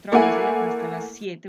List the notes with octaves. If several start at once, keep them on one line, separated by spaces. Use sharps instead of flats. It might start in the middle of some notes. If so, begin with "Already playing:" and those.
A3 A#3 E4 F#5 G#5